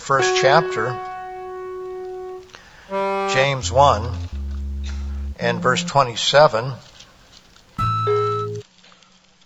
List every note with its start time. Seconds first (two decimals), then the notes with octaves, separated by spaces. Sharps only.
0.19 F#4 G#6
2.90 G3
3.63 F2
4.32 C#2
5.42 F3
7.79 A2 E3 E6
8.07 G#4